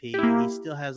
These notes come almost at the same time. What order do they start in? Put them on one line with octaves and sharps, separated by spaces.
G4 E4 A#3